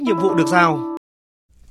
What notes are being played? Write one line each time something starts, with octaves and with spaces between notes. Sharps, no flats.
E4
C#4
D4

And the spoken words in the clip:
nhiệm vụ được giao.